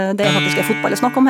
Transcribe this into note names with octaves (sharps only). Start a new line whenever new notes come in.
D3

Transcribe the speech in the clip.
det faktisk er fotball det er snakk om.